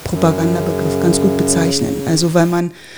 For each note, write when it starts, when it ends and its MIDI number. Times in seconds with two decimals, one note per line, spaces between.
0.10 1.69 42
0.52 2.29 49